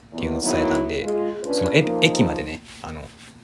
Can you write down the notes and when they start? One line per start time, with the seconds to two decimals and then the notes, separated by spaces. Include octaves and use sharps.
0.13 E2
0.41 D#3 F#3 A#3 B3 D#4 E4
1.03 G#3 F4
1.43 C#4 D4 F4 B4
1.76 F3 A#3 D#4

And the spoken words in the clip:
ていうのを伝えたんでその駅までねあの